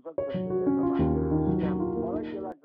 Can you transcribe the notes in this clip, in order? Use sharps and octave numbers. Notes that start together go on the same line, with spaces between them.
C#5
F#3
F#4
C#4
F4
D#2
A#3
D#3
F#3
F#3
F4
A#3
D#4